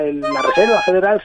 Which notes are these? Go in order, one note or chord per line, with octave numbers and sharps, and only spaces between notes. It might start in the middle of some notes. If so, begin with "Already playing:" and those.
D#5
C6
D6
C5
G#5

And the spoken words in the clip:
la Reserva Federal